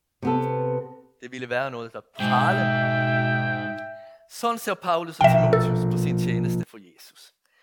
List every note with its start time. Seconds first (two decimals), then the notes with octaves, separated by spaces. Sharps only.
0.22 C3 B3 A4
2.20 G#2 B2 E5 G5
5.21 A#1 B2 A#3 E5 G5
5.53 A4